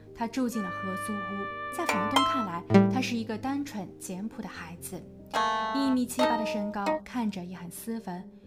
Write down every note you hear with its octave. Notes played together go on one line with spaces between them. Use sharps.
D5
D3
E5 C6
A2 G3
A3 A#3 G#4
D#4 A4 D#5
D#4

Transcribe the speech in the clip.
他住进了合租屋。在房东看来，他是一个单纯简朴的孩子，一米七八的身高，看着也很斯文，